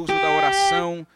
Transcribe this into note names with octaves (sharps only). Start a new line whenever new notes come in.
G4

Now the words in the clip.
uso da oração,